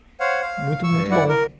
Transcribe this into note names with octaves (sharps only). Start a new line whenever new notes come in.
C5 C#5 F5 F#5
F5
C#6 E6
E4 D5 F#5
A#4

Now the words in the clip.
Muito, muito é. bom.